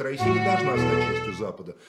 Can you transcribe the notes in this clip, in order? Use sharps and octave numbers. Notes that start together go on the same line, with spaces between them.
A2 G3 F#4
E2 B2 F#3 A4